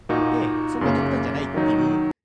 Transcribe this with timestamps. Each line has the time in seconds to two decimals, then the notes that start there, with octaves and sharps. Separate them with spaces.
0.09 A#2 A#3 D#4 F#4
0.81 F#2 C#3 A#3
1.54 D#3 F#3 D#4